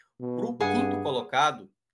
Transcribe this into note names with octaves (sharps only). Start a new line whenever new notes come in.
B2
G2 G#4 F#5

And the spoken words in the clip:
Para o quinto colocado,